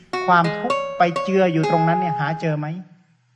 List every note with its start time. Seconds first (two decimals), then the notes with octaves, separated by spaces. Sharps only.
0.13 F#4
0.44 G#3
0.70 C#5
1.16 C#5
1.63 G#4